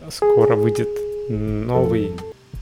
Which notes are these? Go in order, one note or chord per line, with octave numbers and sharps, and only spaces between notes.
G#4
F2 A4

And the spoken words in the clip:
скоро выйдет новый